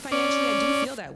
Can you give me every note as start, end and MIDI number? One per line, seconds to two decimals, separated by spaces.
0.12 0.84 61
0.12 0.84 74